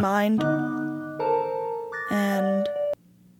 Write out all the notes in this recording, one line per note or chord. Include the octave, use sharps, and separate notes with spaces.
D3 B3 D#4 D#5 D6 F#6
A4 A#4 C5 A5 A#5
D6 F#6 A6 A#6
D5 F#5
D5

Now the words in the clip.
mind. And